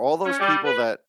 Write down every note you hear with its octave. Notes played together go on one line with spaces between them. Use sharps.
C#4
G3
B4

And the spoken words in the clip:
all those people that